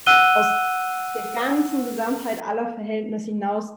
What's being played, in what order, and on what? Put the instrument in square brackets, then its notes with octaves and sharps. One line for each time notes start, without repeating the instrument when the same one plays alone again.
[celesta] F#5 E6 F#6 D#7 G7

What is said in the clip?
aus der ganzen Gesamtheit aller Verhältnisse hinaus.